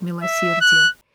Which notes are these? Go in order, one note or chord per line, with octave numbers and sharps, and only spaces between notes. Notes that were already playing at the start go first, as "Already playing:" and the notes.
E5
F#6